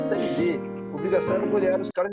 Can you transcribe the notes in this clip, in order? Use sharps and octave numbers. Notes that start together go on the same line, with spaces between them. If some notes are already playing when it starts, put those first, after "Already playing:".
Already playing: D#3 A#3 C4 C#4 D#4
F4
A#2 G3 A#3
G#4
G#4
A#4
A#2 G#3 C5
C#4
C#4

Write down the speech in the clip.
Série B. Obrigação era golear os caras